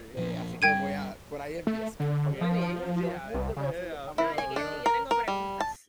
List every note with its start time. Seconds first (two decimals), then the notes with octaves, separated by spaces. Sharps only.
0.17 A#2 F3 D4
0.62 G1 G3 G5 G#6 D#7
1.67 A3
2.00 D3
2.41 F3
3.34 C2
3.57 C#3
4.18 E4
4.38 G#5
4.56 D4
4.86 A#4
5.11 A#4
5.28 G3
5.61 A5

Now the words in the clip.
Sí. Eh, así que voy a, por ahí empiezo. Porque Muy tengo bien. Mucho, Ya, mucho que decir eh, eh. Dale, que yo, yo tengo preguntas.